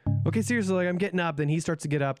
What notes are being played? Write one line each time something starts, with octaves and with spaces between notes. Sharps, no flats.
G#2 C#3